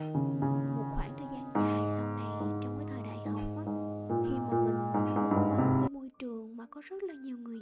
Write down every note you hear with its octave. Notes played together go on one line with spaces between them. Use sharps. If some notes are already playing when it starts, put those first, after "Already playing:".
Already playing: D#3
C#3
C#3
G#2
G#2
G#2
G#2
A#2
A#2
G#2
G#2
G2
G#2
C3